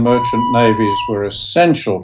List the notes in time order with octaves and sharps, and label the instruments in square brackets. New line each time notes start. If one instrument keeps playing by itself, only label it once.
[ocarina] B5